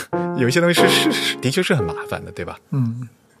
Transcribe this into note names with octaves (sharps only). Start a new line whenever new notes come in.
F3
C#3 G3 A3 F4 B4
G#4